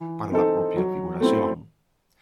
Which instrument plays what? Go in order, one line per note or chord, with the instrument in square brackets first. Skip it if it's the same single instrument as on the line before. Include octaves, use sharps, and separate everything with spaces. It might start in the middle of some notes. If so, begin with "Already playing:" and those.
Already playing: [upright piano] E3
C4 D#4 A4
F#3
A3 C4 E4